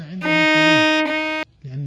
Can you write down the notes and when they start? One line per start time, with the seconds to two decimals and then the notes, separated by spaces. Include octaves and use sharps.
0.23 D#4
1.08 D#4